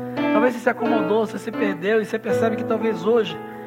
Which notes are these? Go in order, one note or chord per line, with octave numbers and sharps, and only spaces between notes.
D4 E4
C#4 D#4
C4 D4